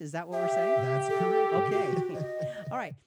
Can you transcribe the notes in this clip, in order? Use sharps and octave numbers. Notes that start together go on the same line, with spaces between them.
G4 E5
A4
F#4
D#5